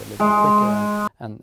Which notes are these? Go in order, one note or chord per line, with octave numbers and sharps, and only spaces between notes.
G#3